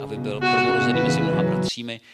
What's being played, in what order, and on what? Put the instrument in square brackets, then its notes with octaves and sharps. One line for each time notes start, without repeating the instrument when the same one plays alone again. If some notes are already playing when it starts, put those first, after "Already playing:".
Already playing: [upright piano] C#3
B2
[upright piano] B2 [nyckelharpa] F#4
[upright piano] B2
C#3
B2
[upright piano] E3 [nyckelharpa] B4
[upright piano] C#3
E3
F#3